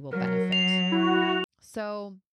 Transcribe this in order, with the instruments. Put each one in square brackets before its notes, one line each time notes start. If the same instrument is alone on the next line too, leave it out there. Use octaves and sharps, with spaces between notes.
[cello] F#3 [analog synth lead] A#4
[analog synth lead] C7 [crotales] F7
[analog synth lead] E4 [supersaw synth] F#4